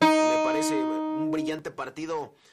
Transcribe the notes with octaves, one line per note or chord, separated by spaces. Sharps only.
D#4